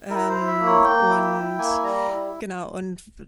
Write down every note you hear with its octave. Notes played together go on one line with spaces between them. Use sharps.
E4 A#4
C5
E4
E5
A#3
C#5
A#3 G5
E4
E4
A#3 G#5
G3 A#5
E4